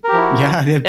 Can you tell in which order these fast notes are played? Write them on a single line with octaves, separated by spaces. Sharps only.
A#4 G4 F3 E4 F#4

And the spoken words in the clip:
Yeah, it yeah.